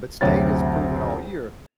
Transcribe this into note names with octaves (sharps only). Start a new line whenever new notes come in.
F#1 D2 C3 C#5 A6